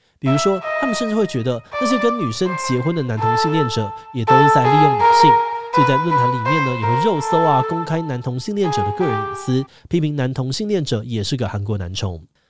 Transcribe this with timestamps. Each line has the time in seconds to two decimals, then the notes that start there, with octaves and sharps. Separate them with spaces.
0.26 E5
0.63 D#5
1.73 D5
2.46 C5
3.19 A4
4.28 A4
4.65 G#4
5.01 A#4
5.74 B4
6.10 B4
6.46 C5
6.83 A#4
7.20 A4
8.64 G#4
9.01 G4